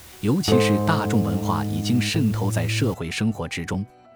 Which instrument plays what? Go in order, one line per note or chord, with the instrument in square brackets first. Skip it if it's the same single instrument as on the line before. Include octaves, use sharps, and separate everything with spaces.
[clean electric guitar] G#2 [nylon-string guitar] A4 C5
[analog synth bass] A2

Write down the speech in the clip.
尤其是大众文化已经渗透在社会生活之中。